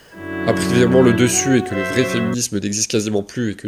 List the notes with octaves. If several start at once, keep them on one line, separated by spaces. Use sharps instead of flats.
F#2 D3 F#3 E4
E4
F#4
F#2 F#3 C5 E5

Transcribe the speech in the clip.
a pris vraiment le dessus et que le vrai féminisme n'existe quasiment plus et que